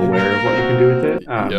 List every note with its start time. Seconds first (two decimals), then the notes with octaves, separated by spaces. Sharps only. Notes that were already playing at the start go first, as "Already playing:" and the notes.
Already playing: A#3
0.13 A#4
0.46 C4
0.58 F#4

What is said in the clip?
aware of what you can do with it, um, yeah.